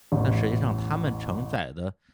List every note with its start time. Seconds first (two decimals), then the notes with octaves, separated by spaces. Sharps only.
0.12 A1 E2